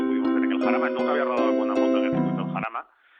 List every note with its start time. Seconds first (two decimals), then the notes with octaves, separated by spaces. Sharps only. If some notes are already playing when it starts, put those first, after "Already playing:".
Already playing: C4 E4 G4
0.24 C4 E4 G4
0.61 B3 F#4 C5 D#5
0.99 B3 F#4 C5 D#5
1.37 C4 E4 G4 C5 E5
1.75 C4 E4 G4 C5 E5
2.13 D#3 F#3 B3